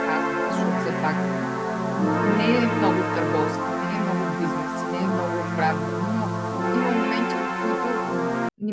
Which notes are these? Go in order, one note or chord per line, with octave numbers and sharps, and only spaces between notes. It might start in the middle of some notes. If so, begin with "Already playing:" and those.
Already playing: A3 C#4 F4 A4 C5
C3 F#3 A3
A2 F3 A#3 D#4 A4
F3 A3 C4
A2 F3 A3
F#3 C4 F4 A4
C3 F3 A#3